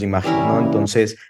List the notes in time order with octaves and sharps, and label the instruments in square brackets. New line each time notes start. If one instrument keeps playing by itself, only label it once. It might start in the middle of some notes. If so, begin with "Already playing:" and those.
[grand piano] E3 [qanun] G3 C#4 E4 A#4
[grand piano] E3
C#3
E3